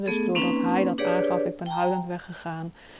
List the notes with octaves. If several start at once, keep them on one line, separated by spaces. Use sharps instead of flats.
A3 B3 G#4 A4
A#3 C4 C#4 D#4 B4
D4 G4 G#4 B4 C#5 D5
G5 A5 A#5